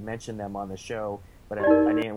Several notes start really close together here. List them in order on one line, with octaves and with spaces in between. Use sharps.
G4 D5 D#4 A#4